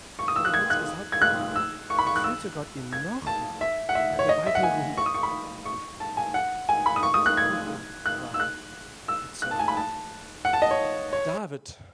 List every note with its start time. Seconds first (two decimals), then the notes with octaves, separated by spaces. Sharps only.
0.19 C#6
0.28 D#6
0.36 E6
0.45 F#6
0.54 G#6
0.70 F#6
1.12 G#6
1.22 F#6
1.56 E6
1.90 C#6
1.99 B5
2.07 C#6
2.16 F#6
2.24 E6
2.93 G#6
3.27 A5
3.61 E5
3.89 F#5
3.95 E5
4.19 C#5
4.29 D#5
4.46 E5
4.55 F#5
4.63 G#5
4.97 C#6
5.06 D#6
5.15 C#6
5.23 B5
5.66 C#6
6.00 A5
6.17 G#5
6.34 F#5
6.69 G#5
6.86 B5
6.96 D#6
7.03 C#6
7.14 D#6
7.26 F#6
7.37 G#6
8.06 F#6
8.34 E6
8.40 F#6
9.08 E6
9.42 F#6
9.51 A5
9.59 G#5
9.68 B5
9.77 A5
10.45 F#5
10.53 A5
10.62 D#5
10.71 C#5
11.13 C#5